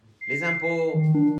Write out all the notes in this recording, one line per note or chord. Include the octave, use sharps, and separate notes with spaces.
C7
D#3
D4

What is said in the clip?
Les impôts,